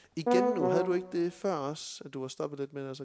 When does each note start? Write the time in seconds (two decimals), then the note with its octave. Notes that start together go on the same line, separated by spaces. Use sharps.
0.26 B3
0.60 F#3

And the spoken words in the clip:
igen nu. Havde du ikke det før også, at du var stoppet lidt med det, og så